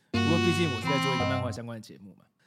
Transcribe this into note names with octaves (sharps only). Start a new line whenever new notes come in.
G2 A#3 F4 F#4
E3 C4 B5
G2 D#5 F#5